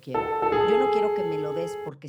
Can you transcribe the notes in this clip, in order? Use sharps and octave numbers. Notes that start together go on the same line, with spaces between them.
A4
A4
G#4